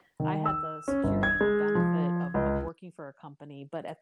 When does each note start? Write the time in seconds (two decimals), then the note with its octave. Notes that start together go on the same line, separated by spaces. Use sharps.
0.20 D#3
0.46 E6
0.88 C#4
1.04 G1
1.23 G#6
1.41 G#3
1.75 F3
2.34 C#2